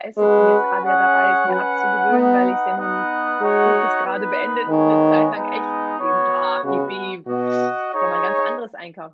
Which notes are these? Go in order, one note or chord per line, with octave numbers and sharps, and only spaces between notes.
G#3 C#4 F#4 B4 F#5
C#4 G#4 C#5 F#5
F#3 C#4 B4 F#5
B3 D#4 B4 F#5
B3 D#4 B4 D#5 F#5
G#3 D#4 F#4 C#5 F#5
B3 D#4 B4
D#3 G#3 B3 G#4 C#5
G#3 B3 D#4
B3 F#4 C#5
C#3 G#3 B3 F#4
B2 F#4 D#5 F#5
D#4 G#4 C#5